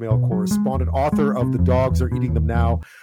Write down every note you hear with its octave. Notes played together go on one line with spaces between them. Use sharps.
B2
F#3
G#3
E2
G#3
C3
F2
G#1
E2
B2
D#2
E2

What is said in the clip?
Mail correspondent, author of The Dogs Are Eating Them Now.